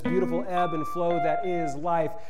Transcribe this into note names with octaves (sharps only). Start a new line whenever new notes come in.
B3
D6
F5
F5